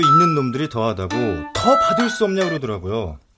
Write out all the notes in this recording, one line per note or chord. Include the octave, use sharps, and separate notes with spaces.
E6
D4
E5
F#6
D5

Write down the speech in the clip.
있는 놈들이 더하다고 더 받을 수 없냐 그러더라고요.